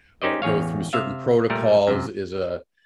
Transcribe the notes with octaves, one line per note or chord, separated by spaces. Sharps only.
C#4 D#4 G4 C5 D5 D#5
A1 E2 G#4 C#5 F5
C3 E5 F5
A#2 G3 A3 A#4
F#2 C3